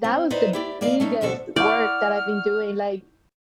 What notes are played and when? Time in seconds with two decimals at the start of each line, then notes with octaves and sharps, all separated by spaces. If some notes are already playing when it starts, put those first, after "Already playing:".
0.04 C4
0.30 D#4 E4 B4 C5 D5 D#5
0.53 E4 G4 D5
0.81 A#3 A#4 D5 D#5 F5
1.00 A3 C#4 D#4
1.21 D2 B2 F3 D4 A4
1.56 E4 D5 F#5 C#6 F6 G6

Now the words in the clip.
That was the biggest work that I've been doing, like